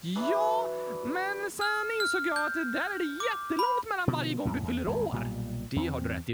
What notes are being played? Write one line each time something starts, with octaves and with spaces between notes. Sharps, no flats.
E3 F#3 D4 G#4
F6
F6
G6
D6
B5
B2 D3 F3
E2 A2
E2
D#1 G#1 F#2 G#3
B1 A#2 G3
E2 C4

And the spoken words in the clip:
Ja, men sen insåg jag att där är det jättelångt mellan varje gång du fyller år. Det har du rätt i.